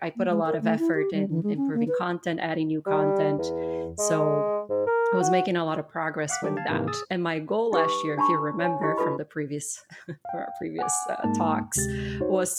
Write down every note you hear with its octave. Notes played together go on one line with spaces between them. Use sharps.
A#3
G#3
A#4
A3
E4
G4
G3
E3
G#3
C#4
A#3
B4
G3
E2
G#3
G#2
A#4
F#4
F5 F#5 D6 F#6 B6
D3 D#3 F#3 G3 D4 G4
F5 A5 G#6 A6
G#2 C3 D#3 E3 A#3 D#4
G#4 D#6 E6 A6
D#4 G4 B4 C#6 D6
D4 A5 B5 C#6
C#5 G#5
E4 G4 D#5
D#4 F4 A4 B4 B5
F5 G5
F#5 G#5 D6
G#2 G#3 A#3 D#4 A5
D2 C3 G#3 G4 A6
D#4 F#4 C5 C#5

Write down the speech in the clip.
i put a lot of effort in improving content adding new content. So I was making a lot of progress with that. And my goal last year, if you remember from the previous, from our previous uh, talks, was